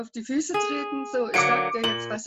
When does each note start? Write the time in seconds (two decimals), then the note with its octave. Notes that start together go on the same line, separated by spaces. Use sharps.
0.54 G#4
1.34 D3 F#3 A#3 D6 C#7 D7
1.84 A#2 F#7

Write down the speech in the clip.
auf die Füße treten? So, ich sag dir jetzt, was